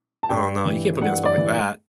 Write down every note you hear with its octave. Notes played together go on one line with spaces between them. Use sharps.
A5
G2 G5
E3
G2 F#5
D5
E3